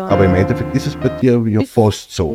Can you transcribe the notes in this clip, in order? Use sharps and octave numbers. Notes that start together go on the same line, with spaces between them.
D#2 D3 F3 C4 F5
D#5